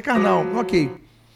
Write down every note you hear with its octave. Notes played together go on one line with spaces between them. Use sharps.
F3 F#3 B4 D6 D#6 A#6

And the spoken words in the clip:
carnal. Ok.